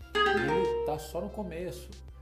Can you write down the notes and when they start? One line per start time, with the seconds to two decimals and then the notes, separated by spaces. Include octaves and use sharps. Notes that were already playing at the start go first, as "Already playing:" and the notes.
0.15 G#4
0.26 G4
0.37 F4
0.48 A#4